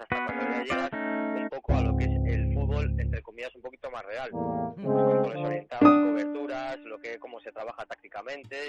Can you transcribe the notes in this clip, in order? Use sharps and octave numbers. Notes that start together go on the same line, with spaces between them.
B3 F#4 B4
A#3 B3 C#4 G#4
C4 F4 D5
A3 C#4 D#4
C#2 G#2 C4
E2 A2 G3 A#3
C#3 G#3 A3 C4
D3 F3
D4 D#6